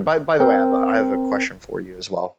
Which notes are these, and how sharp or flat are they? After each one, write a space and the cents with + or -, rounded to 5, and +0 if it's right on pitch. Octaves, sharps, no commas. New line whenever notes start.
C4 +0 A#4 +15